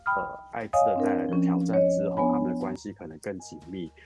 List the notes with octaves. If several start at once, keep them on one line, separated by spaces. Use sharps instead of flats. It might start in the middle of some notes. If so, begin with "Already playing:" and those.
G5 B5 D#6 F6
C#5 D#5 F5 G#5 D#6
C4 D4 A#4
F3 C#4
C#5 D#5
B3 D4 C#5 G#5 B5